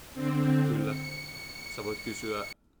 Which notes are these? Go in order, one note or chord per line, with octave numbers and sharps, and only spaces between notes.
D3 C4
C#7